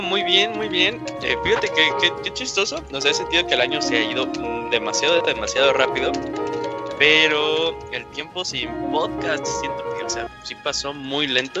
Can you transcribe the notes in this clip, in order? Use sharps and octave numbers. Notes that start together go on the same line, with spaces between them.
F4
F4
F4
D#4
D#4
C#5
A#4
C#5
C#5
A#4
G#4
G#4
A#4
F4
F4
D#4
C#4
D#4
D#4
F4
A#4
C#5
A#4
C#5
A#4
C#5
G#4
A#4
G#4
F4
C#4
D#4
G#4
A#4
A#4
C#5
C#5
A#4
G#4
D#4
F4
C#4
D#4
G#4
C#5
A#4
C#5
A#4
F4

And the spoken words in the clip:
Muy bien, muy bien. Eh, fíjate que, que- qué chistoso. Nos he sentido que el año se ha ido demasiado, demasiado rápido. Pero el tiempo sin podcast, siento que, o sea, sí pasó muy lento.